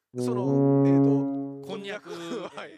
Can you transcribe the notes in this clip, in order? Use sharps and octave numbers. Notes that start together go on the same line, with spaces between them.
B2
C#3